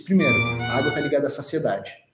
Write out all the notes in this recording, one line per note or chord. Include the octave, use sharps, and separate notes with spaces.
E2 A#2 D6
F#5